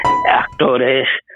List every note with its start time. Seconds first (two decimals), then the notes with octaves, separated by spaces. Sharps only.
0.05 B5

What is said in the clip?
actores